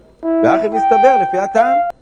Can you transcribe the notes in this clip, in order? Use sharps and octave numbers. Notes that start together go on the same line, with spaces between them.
E4
G5
F5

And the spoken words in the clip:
ואחי מסתבר לפי הטעם